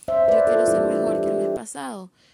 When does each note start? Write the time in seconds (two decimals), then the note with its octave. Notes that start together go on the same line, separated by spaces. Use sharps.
0.08 C5 E5
0.28 B4 D5
0.47 F4 A4
0.68 E3 G3 B3 D4 E4 G4
1.07 E4 G4
1.27 E4 G4